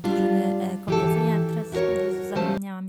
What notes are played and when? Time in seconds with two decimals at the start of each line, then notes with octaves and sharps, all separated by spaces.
0.04 G3 D4 F4
0.88 E3 G4 A4
1.72 E4 F#4 G4 A#4 C#5
2.35 F3 G3 A3 C#4 C5 A5